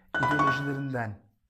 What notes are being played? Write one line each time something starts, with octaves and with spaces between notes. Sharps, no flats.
F#6
B5
F#6
C#6
F#6